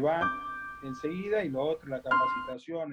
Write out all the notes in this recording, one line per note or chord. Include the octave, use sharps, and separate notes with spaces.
D6 G6
C6 F6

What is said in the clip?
va enseguida y lo otro, la capacitación,